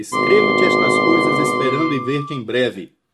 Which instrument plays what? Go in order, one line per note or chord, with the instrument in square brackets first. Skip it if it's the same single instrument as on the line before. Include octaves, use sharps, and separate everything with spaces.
[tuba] G#1 [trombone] B2 [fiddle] C6 [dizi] D6